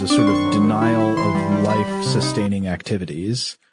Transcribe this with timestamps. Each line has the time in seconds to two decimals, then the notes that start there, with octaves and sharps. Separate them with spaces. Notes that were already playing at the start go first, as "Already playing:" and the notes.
Already playing: C4
0.10 D4 D6
0.19 C#6
0.27 D#3 C6
0.35 C#6
0.45 F#3
0.64 D#3
0.82 E4
0.99 E4
1.17 E3 C6
1.35 G3
1.52 G3
1.70 G3 B5
1.88 G3
2.06 C3
2.23 D#4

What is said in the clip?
a sort of denial of life-sustaining activities.